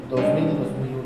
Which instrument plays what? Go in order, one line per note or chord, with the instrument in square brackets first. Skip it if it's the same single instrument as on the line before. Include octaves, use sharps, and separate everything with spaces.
[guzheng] B2 [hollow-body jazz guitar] G3 G#3 C#4 [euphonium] D4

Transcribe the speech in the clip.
2000, 2001.